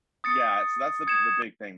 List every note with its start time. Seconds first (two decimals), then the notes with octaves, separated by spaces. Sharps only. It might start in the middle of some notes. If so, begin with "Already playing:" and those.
0.24 D#6 A6 C#7
1.07 D#6 G#6 C#7 E7